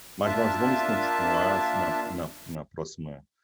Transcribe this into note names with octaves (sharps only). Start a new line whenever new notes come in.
A#3 D4 F4 E5 A5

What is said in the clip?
mas nós vamos continuar na, na, na próxima